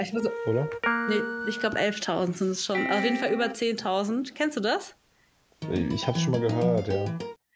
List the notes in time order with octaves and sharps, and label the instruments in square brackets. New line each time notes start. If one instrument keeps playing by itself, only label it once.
[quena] A#4
[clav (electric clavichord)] A#3 A#4 [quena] F#6
[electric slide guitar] C4 G4
[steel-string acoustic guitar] D#3
A#3
E4
G5
E3
A#3
D#4
F3
F5
G4
E3
A#4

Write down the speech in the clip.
Ich muss, oder? Nee, ich glaube 11.000 sind es schon. Auf jeden Fall über 10.000. Kennst du das? Ich habe es schon mal gehört, ja.